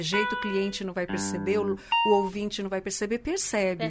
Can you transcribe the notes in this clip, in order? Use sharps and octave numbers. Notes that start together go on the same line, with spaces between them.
B4
G2
A#5